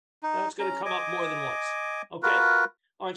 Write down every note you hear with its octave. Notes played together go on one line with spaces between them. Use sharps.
D#4
C#4 A#5
D#5 G#5 D6
F4 F#4 A#4 B4